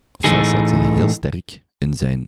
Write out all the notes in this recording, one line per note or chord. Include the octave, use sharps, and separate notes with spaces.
A2 E3 F#3 A3 D#4 G#4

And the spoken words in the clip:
of zelfs zal ik zeggen heel sterk in zijn...